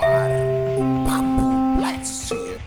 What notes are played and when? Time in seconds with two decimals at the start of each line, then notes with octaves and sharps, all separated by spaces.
0.02 C3 E5
0.78 C4
2.31 A#4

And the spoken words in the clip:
ar o Papo Blast,